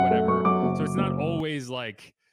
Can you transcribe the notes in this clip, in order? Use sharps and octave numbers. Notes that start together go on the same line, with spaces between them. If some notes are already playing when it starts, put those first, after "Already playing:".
Already playing: F#2 F#5
A3
F#3 C#6
F#3 D6
F#1
F#1
F#1